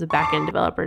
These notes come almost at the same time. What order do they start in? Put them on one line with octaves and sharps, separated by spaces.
C#6 A5 C7 D6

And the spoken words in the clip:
a backend developer